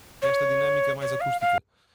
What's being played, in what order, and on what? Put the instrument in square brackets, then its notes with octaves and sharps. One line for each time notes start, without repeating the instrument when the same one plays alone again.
[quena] C#5
C#5
F5
F5